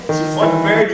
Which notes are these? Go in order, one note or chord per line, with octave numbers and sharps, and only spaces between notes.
D#3
E3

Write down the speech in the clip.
se fode, perde